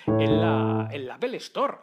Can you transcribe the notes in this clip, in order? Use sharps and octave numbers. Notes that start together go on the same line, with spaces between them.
A2 C#5
A2